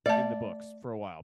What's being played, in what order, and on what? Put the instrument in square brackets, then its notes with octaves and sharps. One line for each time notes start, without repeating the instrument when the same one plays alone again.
[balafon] A3 F5 A5 [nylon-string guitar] D5